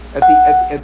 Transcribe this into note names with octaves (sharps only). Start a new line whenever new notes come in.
F#5